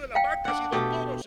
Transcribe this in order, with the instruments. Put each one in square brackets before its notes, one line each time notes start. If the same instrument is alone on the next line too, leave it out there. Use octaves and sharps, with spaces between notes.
[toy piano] F5 G5
[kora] D4 F#5
B2 A3 G4